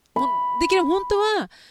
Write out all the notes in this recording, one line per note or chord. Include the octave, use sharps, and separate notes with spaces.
B5